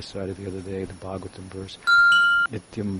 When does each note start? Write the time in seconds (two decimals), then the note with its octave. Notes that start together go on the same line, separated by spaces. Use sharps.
1.87 F6
2.12 F#7